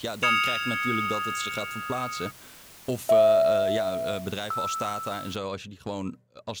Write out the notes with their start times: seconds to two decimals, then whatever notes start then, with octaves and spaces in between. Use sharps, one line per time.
0.23 D#6 F6 G#6 C#7 E7 F7
3.09 E5
4.50 E6